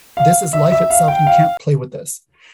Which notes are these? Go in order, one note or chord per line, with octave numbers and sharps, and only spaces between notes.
F5
E5
E5
F5
G5
F5